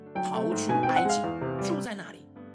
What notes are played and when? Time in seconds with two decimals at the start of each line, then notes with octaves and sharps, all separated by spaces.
0.15 F#3 G5
0.34 A3
0.51 G#2
0.69 B2 G#5
0.83 C4 G5
0.96 F#5
1.05 G#3 F5
1.24 E2
1.41 C3
1.59 G3